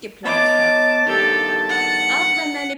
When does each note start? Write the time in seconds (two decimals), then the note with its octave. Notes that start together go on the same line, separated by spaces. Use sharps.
0.25 B3 C#5 D#5 A5 D6
1.06 G2 D#3 G4 A4
1.69 F#5